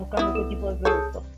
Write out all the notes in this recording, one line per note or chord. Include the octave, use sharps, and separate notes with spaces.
B3 E4 E5 D#6
A4 E7
G#4 A4 C#5 A5 D#6 G6